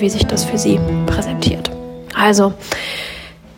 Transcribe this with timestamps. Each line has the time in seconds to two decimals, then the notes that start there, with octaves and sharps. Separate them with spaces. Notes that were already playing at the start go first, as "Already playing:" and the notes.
Already playing: A3
0.12 D3
0.23 C4
0.31 E3 B3
0.51 E3
0.69 E3
0.88 E3
1.07 E3